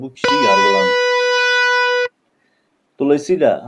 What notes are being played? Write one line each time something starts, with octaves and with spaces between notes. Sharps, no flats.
B4 B5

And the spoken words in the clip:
bu kişi yargılandı. Dolayısıyla